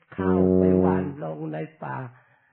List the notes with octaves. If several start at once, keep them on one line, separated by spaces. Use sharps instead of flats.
F#2